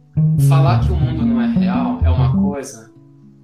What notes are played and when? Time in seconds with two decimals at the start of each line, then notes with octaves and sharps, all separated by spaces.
0.17 D#3
0.38 C#3
0.67 A#2
0.81 D2
1.02 B2
1.21 A#3
1.56 F#3
1.75 B3
2.01 E2
2.17 C3
2.34 G3